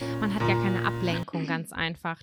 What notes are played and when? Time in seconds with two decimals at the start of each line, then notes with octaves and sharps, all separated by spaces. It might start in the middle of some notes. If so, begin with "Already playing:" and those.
Already playing: A#2 C#4
0.40 A#2